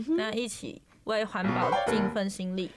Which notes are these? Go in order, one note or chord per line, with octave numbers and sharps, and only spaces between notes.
B1 B2
B4 C5 B5 C#6
C#5 D5 F5 G5
F1 D#2 A#4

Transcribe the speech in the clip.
那一起为环保尽一份心力。